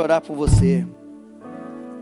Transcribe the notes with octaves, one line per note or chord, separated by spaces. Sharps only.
C#3
G#2
F3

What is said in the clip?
orar por você.